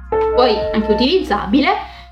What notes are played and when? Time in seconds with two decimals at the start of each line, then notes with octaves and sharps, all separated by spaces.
0.12 A4 A5
0.33 D#5
0.53 D#5
0.73 A5